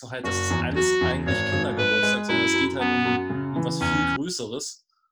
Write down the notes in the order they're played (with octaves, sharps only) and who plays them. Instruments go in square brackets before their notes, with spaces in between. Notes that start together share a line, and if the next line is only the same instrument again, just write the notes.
[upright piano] F#1 [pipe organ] F#4
[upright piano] E2
[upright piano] F#3 [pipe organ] F#4
[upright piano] E2
[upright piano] G#1 [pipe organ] C#5
[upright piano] G#1
[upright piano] G#2 [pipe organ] B4
[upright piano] G#3
[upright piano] F#2 [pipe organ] E4
[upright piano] F#2
[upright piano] F#2 [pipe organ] B3
[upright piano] F#2
C#3
E3
[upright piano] E2 [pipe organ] C#4